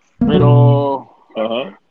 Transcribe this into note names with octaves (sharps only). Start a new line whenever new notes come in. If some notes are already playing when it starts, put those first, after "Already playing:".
A#3
A3
F#3
B2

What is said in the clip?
pero, Ajá.